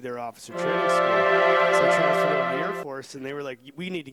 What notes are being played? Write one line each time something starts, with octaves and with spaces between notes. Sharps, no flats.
F3 G4 C5 D5 E5